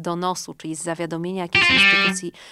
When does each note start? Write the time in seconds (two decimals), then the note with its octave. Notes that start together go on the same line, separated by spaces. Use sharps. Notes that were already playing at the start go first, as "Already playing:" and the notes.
1.55 G4
1.62 F4
1.70 C4
1.77 G3